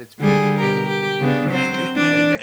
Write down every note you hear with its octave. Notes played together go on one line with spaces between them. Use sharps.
D3 G3 G#4
B2 G4 A#4
G4
C#3 B3 D4
F#3 C4 C5
E3 D4 D5